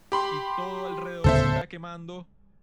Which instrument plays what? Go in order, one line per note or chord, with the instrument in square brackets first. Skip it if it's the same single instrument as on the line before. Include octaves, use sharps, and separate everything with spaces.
[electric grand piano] G4 B5 C6
[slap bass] D1 C#3 B3 [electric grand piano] A4 C5 E5